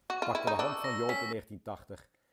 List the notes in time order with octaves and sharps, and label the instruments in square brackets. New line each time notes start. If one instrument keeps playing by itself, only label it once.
[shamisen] F#4 [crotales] C#6
[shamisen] F4
E4
D#4
[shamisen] D4 [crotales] E6
[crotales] A#6
[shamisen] C#4 [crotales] B6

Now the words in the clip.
pakte de hand van Joop in 1980